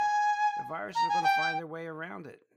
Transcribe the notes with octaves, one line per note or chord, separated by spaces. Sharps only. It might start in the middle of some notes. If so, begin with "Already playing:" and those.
Already playing: G#5
A#5
G#5
G5